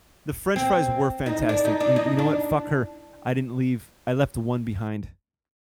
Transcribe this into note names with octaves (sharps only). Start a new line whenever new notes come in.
C4
D#4
D4
D#4
D4
D#4
D4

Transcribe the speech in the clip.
The french fries were fantastic. And you, you know what? Fuck her. I didn't leave. I left one behind.